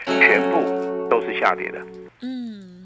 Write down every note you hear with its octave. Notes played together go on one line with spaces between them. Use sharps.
F#3 A3 C#4 F#4 C#5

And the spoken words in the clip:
全部都是下跌的。嗯。